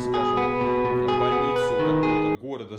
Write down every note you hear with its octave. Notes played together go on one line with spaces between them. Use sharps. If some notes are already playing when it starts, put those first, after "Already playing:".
Already playing: B2
G#4
B3
B2
B2
G#4
B3
B4
D#3
G#4